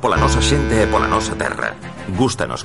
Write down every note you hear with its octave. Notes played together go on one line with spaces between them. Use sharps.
C#2 A2